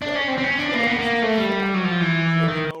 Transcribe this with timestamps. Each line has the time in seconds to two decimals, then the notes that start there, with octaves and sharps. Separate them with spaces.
0.02 D4
0.15 C#4
0.28 C4
0.38 C4
0.44 C#4
0.59 D4
0.75 A#3
0.87 B3
0.99 A#3
1.22 A3
1.38 G3
1.74 F#3
1.84 F3
2.00 E3
2.48 D#3